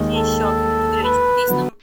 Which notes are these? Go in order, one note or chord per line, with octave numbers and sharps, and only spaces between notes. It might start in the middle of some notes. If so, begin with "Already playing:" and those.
Already playing: D#2 D#3 G#3
A4
B4
D3 F#3 B3